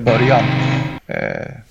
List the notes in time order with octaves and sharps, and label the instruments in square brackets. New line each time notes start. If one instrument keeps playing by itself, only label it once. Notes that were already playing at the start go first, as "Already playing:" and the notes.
[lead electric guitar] C3 D#3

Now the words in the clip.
början. Eh,